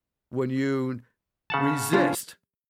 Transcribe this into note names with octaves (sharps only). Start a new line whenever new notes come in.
C#3 F#5 A5
C#4 D4 F4